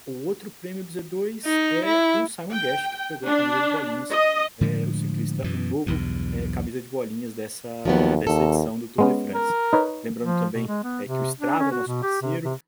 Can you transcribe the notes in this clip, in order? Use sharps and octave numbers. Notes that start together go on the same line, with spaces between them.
D#4
E4
G5
D4
D#5
A2 D3 F3 G#3
F#2 B2 E3
B1 E2 G2
D#2 F3 F#3 B3
D#2 A4
G#3 B3 C#4
A#4
D#4 B4 C#5
F3
B2
G#3
B3
C3
D4
C#4
F#4
B2
G4
C3
C3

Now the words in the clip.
o outro prêmio do Z2 é o Simon Guest, que pegou a camisa de bolinhas, é, o ciclista, o novo é, camisa de bolinhas dessa, dessa edição do Tour de France. Lembrando também é, que o Strava é nosso parceiro,